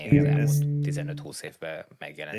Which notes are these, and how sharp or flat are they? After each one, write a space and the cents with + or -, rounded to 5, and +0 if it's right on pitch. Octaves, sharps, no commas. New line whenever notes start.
D3 -20